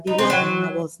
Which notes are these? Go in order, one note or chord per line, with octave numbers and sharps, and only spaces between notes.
D#4
C4
F#3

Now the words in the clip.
Dibois, con una voz